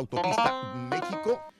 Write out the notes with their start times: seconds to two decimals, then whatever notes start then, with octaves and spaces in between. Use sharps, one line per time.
0.16 F3
0.24 F#3
0.31 A3
0.38 A#3
0.46 C4
0.92 F#4
1.02 F4
1.13 D#4